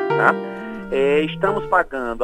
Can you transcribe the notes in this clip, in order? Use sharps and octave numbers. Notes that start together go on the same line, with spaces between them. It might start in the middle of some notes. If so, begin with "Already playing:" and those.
Already playing: E4 F4 G4
D3 A#4
G3
G3
A3
G3
F3
E3
D3 A4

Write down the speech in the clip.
tá? É, estamos pagando